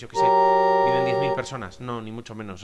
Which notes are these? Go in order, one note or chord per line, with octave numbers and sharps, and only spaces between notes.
F#3 G4 A#4 A#5